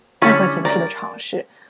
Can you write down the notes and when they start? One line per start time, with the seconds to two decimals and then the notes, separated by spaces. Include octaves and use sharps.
0.22 D3 G3 C#4 E4 A4 C#5
0.65 A#4 D5